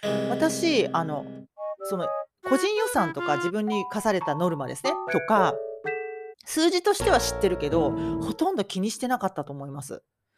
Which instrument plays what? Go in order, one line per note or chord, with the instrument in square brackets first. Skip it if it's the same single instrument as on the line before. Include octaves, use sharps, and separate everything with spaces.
[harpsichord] C2 E3 G#3
[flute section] D#5 G#5 C#6
G4 D5 E6
C#5 D#5 G#5 D#6
[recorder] F#4
B4
E4
F4
[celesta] F#5 B5
A5 A#5 C#6
F#4 G5 A5 D6 D#6
B4 E5 F#6 G#6 C#7 D7
G#4 A4 C#5 D5 E5
G#4 A4 F#5 G6 B6 E7
[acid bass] A#1 [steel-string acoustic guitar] A4 A#4 C#5
[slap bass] D#1 A1 [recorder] E4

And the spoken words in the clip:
私、あの、その、個人予算とか自分に課されたノルマですね、とか、数字としては知ってるけど、ほとんど気にしてなかったと思います。